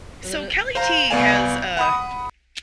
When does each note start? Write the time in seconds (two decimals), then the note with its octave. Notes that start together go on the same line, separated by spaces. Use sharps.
0.75 C5 F5 A#5
1.10 C2 B3 D5 F5 G#5
1.77 F#5 B5 D#6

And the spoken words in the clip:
So then Kelly T has a